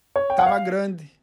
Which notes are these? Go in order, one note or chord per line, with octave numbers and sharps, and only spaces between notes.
C#5
G5
F#5
F5